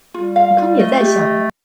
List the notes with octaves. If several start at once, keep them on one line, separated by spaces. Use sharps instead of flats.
G3 F4
F5
F4
A3 D#5
G4
D#5